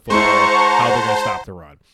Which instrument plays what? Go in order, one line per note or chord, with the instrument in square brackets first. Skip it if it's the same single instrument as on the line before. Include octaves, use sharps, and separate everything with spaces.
[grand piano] G#3 E4 [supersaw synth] C5 [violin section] F#5 A5 A#5 [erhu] C#6